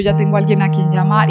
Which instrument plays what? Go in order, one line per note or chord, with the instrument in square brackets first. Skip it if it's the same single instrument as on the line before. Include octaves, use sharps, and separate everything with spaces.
[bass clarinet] D#3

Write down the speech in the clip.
ya tengo a alguien a quien llamar.